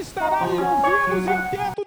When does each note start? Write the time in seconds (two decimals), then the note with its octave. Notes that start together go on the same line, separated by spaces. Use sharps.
0.20 D#4
0.41 F3
0.58 C#4
0.84 C#5
1.07 F#3
1.28 F#5
1.58 B1